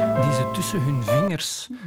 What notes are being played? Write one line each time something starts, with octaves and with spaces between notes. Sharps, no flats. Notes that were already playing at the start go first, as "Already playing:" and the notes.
Already playing: A2 G3 E5
C5
D5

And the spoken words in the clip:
die ze tussen hun vingers